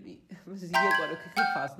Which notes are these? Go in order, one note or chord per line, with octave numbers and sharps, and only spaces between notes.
E5 G5 A#5 C6 G6 B6
G#6 F#7
F#5 G5 F6 G6